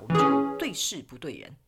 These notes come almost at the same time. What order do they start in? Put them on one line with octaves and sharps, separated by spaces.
E3 G#4 C#4